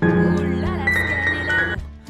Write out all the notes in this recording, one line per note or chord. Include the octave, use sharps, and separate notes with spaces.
F2 F3 G#3 G#6
B6
A#6
A#6
F#6
G#6